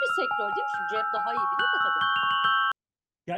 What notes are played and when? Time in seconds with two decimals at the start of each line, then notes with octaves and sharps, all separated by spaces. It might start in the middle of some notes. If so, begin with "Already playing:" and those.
Already playing: F6 F7
0.09 E6
0.31 G#5
0.52 G#5
0.74 G6
0.96 E6
1.17 G#5
1.37 C#6
1.59 F#6 G6 F#7
1.80 E6
2.01 C#6 G6 G7
2.16 F7
2.23 C#6
2.31 F#7
2.44 E6 G6 G7